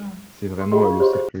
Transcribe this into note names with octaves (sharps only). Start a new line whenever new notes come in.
A#4 C6
F4 F#4 G#4 D#5 C6
F4 F5 C#6
G4 C5 C#5 D#5 C6 C#6
C5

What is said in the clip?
c'est vraiment euh, le cercle